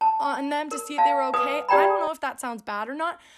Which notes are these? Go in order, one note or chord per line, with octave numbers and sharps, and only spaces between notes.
A5
A#4
F5 A5
B4 G#5 D#6
G4 D5 G5 A#5 B5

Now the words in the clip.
on them to see if they were okay. I don't know if that sounds bad or not,